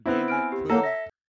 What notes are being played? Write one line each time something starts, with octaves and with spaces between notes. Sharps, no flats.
B3 C4 E4
G#5 F6 D7
G4
A#3 A4 C#5 F#5 A#5
E5 A#6